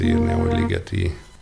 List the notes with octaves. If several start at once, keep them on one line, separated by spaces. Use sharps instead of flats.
A#3